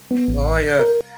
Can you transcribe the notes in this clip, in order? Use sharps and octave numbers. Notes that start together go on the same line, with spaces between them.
B3
A1
G6
A#4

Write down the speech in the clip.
No, yo.